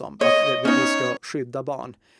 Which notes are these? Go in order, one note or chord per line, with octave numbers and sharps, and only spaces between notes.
C#5 D#5
C#4 D#4 C#5